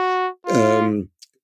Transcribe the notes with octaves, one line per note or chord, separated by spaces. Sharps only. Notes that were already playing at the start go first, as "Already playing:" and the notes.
Already playing: F#4
F4